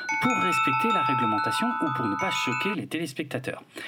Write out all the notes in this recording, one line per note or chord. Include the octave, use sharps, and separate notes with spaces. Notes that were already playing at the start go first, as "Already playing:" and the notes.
Already playing: F#6
A5 C#7
E6
D#7
E6
E7
E6
A5
E6
A5
E6
F#6
B5
D#6
D#6
F#6
B5 C#7
D#6 D#7
F#6 E7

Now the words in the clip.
pour respecter la réglementation ou pour ne pas choquer les téléspectateurs.